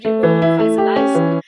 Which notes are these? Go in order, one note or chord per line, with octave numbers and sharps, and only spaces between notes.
A3
E3
E4
A3
G4
C#4
E3